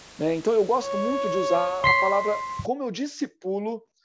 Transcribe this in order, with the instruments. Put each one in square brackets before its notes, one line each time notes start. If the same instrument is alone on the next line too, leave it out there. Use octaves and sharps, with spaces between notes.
[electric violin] C#5
[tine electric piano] C6 B6 C7